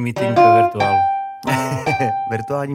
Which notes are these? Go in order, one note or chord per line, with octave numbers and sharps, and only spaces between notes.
G3
F4
G5
C3
G5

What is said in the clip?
meeting ve virtuálu? virtuální